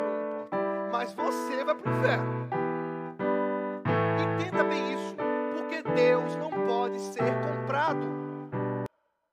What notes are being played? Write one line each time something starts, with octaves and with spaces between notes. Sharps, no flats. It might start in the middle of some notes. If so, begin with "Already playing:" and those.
Already playing: A3 D4 B4 D5
G3 E4 G4 D5
B3 E4 A4
B2 A3 E4
E3 B3 G4
G3 B3 D4
A2 E3 A3
G3 E4 A4
B3 D4 A4 D5
E3 B3 D4 A4
G3 D4 G4
B2 A3 G4 E5
D3 B3 G4
B2 G3 D4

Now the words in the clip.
não importa. Mas você vai para o inferno. Entenda bem isso, porque Deus não pode ser comprado.